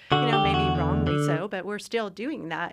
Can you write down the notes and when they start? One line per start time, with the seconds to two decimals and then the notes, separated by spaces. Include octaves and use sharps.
0.12 D3 F#4
0.33 G4
0.44 E2
0.54 F#4
0.75 D3
1.07 D3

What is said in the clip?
you know, maybe wrongly so, but we're still doing that.